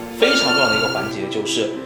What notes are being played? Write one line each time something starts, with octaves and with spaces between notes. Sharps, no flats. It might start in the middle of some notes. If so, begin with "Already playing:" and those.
F6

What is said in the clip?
非常重要的一个环节就是